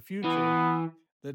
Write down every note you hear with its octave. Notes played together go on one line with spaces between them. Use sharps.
E3 B3